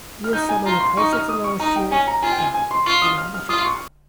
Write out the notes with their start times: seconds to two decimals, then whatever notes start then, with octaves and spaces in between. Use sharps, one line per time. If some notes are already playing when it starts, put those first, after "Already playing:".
0.24 F6
0.33 D#4 G6
0.49 G#5
0.66 F4 A#5
0.80 C6
0.97 D#4 C#6
1.13 F6
1.29 D#6
1.44 C#6
1.60 D#4 A#5
1.76 G5
1.91 C#4 G#5
2.07 A#5
2.23 F4 G#5
2.32 G5
2.38 G#5
2.54 G#5
2.71 C6
2.86 F4 C#6
3.02 D#6
3.18 F6
3.34 F6
3.49 F4 D#6
3.61 C6
3.65 C#6